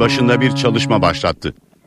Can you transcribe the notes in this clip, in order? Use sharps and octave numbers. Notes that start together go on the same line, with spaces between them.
C#3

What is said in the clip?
başında bir çalışma başlattı.